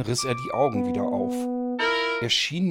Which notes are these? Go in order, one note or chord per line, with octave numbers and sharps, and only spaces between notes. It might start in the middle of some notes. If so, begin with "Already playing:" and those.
D6
B3
E4 F4 A#4